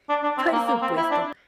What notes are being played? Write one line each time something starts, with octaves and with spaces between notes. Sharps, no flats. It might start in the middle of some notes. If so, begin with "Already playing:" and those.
D4
D4
C4
A#3
A#3
C4
E4
D4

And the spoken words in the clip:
Por supuesto,